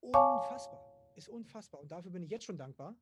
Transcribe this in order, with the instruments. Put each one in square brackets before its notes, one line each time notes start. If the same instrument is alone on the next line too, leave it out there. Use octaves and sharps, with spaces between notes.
[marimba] C#5 F5 G#5 A5 C#6 D6